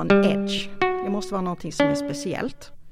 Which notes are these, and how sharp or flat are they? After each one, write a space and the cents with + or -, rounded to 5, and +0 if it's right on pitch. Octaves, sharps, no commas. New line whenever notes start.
G3 +20
F#4 -5
D4 -45